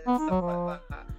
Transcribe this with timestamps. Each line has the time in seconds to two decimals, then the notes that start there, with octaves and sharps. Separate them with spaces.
0.07 B3
0.19 D#4
0.30 F#3
0.41 F3